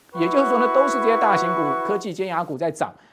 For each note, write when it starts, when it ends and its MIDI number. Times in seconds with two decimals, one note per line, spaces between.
0.15 2.04 64
0.15 2.04 66
0.15 2.04 71
0.15 2.04 78
0.15 2.04 85